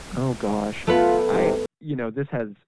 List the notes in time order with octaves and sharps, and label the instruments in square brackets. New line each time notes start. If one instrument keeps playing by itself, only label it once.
[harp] A3 B3 B4 [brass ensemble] F4
[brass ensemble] C2 G#2 C3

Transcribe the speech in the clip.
Oh gosh. I you know, this has